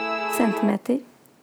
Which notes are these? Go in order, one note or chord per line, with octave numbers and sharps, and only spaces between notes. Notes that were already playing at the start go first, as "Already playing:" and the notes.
Already playing: A3 E4 G#4 E6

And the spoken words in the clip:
cm.